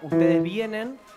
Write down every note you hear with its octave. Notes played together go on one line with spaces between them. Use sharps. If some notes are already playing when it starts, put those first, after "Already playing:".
E3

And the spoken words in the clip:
Ustedes vienen